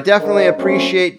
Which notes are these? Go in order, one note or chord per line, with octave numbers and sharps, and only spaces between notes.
G#2 D3 A#4 D#5
F#3 A3 C4 C#4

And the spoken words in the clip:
definitely appreciate